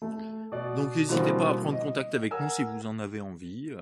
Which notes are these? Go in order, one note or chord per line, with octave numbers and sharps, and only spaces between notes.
A3
B2 D5
B2 D3 E3 G3 A#3 C4
D#5
A#4 F#5 G#5 E6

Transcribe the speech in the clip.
Donc n'hésitez pas à prendre contact avec nous si vous en avez envie.